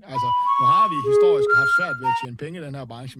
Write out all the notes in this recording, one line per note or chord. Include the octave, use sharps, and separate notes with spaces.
B5
C#6
G#4
F6
A#5